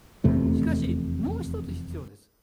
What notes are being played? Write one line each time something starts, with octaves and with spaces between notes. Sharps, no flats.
F1 E2 C3 A3